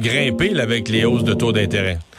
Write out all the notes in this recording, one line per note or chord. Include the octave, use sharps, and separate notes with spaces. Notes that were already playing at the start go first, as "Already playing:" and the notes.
A#2 G3 C4
F2 D3 F#3 A#3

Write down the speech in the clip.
grimper avec les hausses de taux d'intérêt.